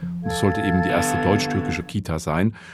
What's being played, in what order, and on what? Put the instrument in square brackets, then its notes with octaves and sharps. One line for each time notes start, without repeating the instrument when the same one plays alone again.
[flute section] A4 F5 G#6
[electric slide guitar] D3 B3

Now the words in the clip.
und das sollte eben die erste deutsch-türkische Kita sein.